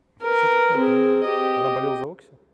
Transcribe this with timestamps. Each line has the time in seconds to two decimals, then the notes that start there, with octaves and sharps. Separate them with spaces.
0.22 A#4 B4
0.77 C4 G#4
1.24 G4 D#5